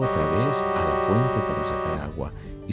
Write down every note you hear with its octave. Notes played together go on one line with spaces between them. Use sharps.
F#3 G3 F#4 G4 D#5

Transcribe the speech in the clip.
otra vez a la fuente para sacar agua y